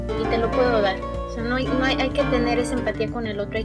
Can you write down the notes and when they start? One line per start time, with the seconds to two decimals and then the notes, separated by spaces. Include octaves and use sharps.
0.09 A3 D4 G#4 A4
0.24 A2 C3 C4 F4 G4
0.52 C#4 B4 C#5 D5
1.02 C#5
1.65 G#3 A3 C#4 D4 E4
2.18 D#3 A3 A#3 C4 D4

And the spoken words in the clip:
y te lo puedo dar. O sea, no, hay, no hay, hay que tener esa empatía con el otro, hay